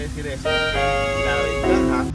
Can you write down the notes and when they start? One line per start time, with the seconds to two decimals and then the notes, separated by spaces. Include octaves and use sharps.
0.45 A#4 D#5 G5
0.75 G#4 C#5 F5
1.63 C4 E4 F#4